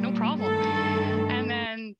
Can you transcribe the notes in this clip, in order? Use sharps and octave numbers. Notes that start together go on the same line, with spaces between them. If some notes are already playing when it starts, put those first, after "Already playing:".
Already playing: A#2 G3
G2 D#3 A3 A4